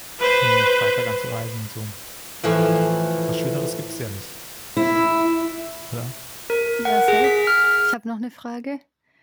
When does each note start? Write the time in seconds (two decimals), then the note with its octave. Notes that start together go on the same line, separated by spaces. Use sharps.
0.19 B4 C5
2.44 A2 E3 F3
4.77 E4
6.50 A#4
6.85 F#5
7.08 G#4
7.24 B6
7.47 F6